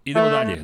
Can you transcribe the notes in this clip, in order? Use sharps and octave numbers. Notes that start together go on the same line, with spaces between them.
A3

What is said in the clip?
Idemo dalje.